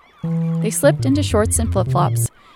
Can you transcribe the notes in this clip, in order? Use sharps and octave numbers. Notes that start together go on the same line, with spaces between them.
E3
D3
A#2
G2
F2
F2
E2
F2
A#2
C3
D3
A#2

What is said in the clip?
They slipped into shorts and flip flops